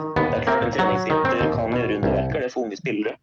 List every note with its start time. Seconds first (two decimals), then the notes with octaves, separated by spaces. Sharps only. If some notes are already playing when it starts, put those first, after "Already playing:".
Already playing: D#3
0.16 D#2 B3
0.47 A#3 C4
0.79 F#3
1.10 D#3
1.25 C4
1.41 D#2
1.72 B2
2.03 C2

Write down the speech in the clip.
det er klart en treningsvinter kan gjøre underverker det for unge spillere.